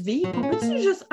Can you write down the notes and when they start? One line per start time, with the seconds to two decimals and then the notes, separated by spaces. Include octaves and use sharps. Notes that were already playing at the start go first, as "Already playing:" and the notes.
0.24 F#3
0.33 F3
0.43 C#4
0.52 A4
0.62 A#3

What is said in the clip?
vivre? On peut-tu juste